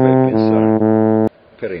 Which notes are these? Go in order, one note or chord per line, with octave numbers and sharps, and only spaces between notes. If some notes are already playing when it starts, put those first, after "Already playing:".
Already playing: C3
A2
A2